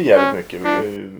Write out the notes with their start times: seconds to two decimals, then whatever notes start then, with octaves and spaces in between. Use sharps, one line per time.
0.15 C#4
0.64 D4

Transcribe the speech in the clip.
ju jävligt mycket. Ju